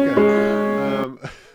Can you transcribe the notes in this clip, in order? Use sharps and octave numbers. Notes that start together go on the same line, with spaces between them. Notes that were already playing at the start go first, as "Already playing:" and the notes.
Already playing: C#4
G#3